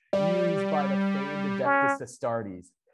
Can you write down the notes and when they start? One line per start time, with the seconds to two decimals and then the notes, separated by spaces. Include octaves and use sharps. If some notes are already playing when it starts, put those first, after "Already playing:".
0.13 G3 D5
1.65 C#4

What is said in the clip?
used by the famed Adeptus Astartes.